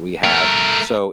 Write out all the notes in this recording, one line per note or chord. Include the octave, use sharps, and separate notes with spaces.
A3 A#4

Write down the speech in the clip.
we have. So